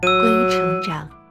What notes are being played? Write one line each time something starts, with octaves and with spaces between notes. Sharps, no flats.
F#3 E6 D#7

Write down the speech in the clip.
关于成长，